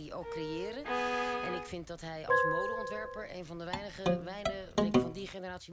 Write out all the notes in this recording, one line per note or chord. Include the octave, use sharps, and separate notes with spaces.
A#4
B3 G#4 G#5
B4 C5 C6 G#6
A5
F3
E5
G#3
B2